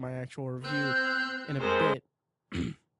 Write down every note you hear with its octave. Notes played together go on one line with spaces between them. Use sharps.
C4 E6 F#6 G6
F2 G#3 A#4 C5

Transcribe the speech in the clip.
my actual review in a bit,